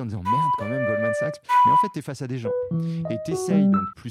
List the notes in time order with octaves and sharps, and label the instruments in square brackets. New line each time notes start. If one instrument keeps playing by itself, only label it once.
[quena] B5
D5
B5
[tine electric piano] B4
E3
D#5
F#4
G3
E6